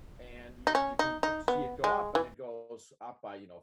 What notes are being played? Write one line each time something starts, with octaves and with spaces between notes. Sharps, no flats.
D#4
C#4
D#4
D#4
B3
G#3
E3